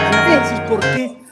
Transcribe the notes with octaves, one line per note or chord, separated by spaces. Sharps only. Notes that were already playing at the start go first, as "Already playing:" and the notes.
Already playing: F#2 D#3 F#3 G#4
A#4
C#3 C5